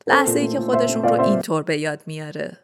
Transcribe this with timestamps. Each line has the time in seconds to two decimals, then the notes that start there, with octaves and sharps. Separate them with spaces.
0.07 A#4
0.11 C4 A4 C5
0.27 A#2
0.42 A3
0.57 A#2
0.73 A#2 C5 E5
0.89 C4
1.03 A#2 D5 F5
1.19 C4 C5 E5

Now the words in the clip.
لحظه ای که خودشون رو اینطور به یاد میاره.